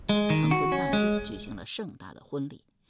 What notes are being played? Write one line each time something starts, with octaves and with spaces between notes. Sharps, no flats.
G#3
D#3
F#4
C#4
G#3